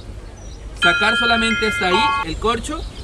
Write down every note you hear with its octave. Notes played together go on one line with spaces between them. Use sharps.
F6 G#6 D#7 G7
C7
A5 C#6